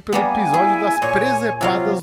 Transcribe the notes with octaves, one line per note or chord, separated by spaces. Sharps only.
G3 A#3 B3 G#5
E4 G#4
A#2 C#5
C3 F#3 F4 F5